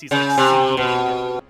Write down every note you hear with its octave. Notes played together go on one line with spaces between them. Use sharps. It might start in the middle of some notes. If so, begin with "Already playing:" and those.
C#3
C3
B2